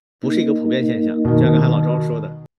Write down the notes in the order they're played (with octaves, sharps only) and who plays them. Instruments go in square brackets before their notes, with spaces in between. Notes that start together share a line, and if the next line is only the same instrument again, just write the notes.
[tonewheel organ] A#3 D#4
[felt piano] B2 D#3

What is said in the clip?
不是一个普遍现象，就像刚才老庄说的，